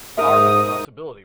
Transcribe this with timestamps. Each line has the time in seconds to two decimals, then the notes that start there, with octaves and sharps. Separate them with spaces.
0.17 G#2 D#4 A#4 E5 D#6